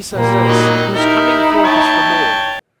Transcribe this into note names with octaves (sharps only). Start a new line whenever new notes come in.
A#2 G3 A#3
F#3 D#4 D#5
D#4 E4 G4 A#4
C#5 G5 A5